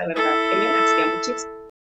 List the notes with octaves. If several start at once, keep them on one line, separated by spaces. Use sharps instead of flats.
E4 A4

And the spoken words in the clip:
de verdad que me nacía muchísimo.